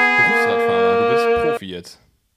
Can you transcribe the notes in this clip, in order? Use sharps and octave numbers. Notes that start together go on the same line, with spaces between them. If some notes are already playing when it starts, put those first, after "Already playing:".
Already playing: B3 G#4
A#3